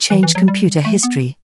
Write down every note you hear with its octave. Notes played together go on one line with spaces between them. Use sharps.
E3
E3
F#3
G3
A3
B3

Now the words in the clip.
change computer history.